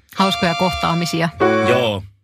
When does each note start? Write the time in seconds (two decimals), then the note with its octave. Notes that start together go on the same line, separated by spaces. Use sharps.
0.18 F5 D6
1.40 A2 F#4 C#5 D6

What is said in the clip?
Hauskoja kohtaamisia? Joo,